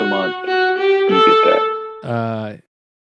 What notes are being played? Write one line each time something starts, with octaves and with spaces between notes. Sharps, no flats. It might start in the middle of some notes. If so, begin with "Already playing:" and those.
Already playing: F#4
F#4
G4
A4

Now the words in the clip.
a month, you get that, Uh